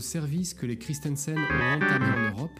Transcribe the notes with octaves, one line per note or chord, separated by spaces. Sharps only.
G4 B5
D#2 C#4 G4 G#4 C5
C#5 D#5 G#5 A5 B5
F#3 G3 D4 G4
A2 G3 C4
G#4 C#5